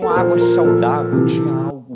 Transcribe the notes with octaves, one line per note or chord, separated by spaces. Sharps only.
A4
A#4
A#2 F3 C5
A#4
A#2 F3 A4
C3 E3